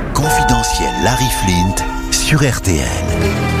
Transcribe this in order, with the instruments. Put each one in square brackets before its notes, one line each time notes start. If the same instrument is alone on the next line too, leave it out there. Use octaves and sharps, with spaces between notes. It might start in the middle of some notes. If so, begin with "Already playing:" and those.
[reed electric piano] A#4 F#5 F#6 [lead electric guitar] A5